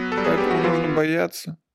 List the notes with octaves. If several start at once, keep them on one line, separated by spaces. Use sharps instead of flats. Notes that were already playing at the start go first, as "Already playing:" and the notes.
Already playing: F#3 B3 B4
A4
G3
G#4
B3 G4
F#4
E3 F4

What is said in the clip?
Поэтому нужно бояться,